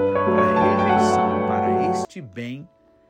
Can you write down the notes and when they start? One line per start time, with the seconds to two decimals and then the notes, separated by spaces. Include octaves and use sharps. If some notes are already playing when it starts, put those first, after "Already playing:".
Already playing: G2 B4
0.15 C#5
0.27 F#3 A3
0.38 C#5
0.56 A5
0.61 G2 G5
0.79 G5
0.89 F#5
0.96 F#3 A3 G5
1.12 F#5
1.30 G2 G5
1.65 F#3 A3